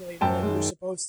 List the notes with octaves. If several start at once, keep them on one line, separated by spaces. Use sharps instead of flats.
F#2 G5 A5
D#3 G#3